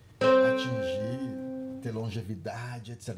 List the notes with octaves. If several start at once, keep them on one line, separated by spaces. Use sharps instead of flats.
C4 C5